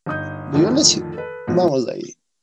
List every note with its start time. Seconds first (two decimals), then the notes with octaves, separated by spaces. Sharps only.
0.06 G1 D#4 D#6 G6
0.53 F2 A2 D3 D#3 F3
1.14 A4 B4
1.47 A1 G#2 B2 F3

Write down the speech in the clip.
yo les, vamos de ahí,